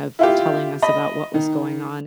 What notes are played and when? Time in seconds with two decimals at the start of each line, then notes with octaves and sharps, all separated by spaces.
0.19 E4 F4 G4
0.82 D#5 B5
1.34 D#3